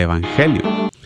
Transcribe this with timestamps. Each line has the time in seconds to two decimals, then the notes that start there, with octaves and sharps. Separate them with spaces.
0.23 D#4 F4 G#4
0.64 G3 A3 D4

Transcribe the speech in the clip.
Evangelio.